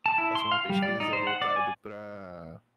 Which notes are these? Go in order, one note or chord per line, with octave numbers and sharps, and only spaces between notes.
A5
E4
C6
F5
G3
D5
D#4
C5
F#5
D5
G#5